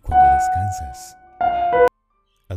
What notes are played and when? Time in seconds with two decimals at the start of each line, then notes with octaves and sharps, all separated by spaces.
0.11 F#5
1.41 F5
1.73 B4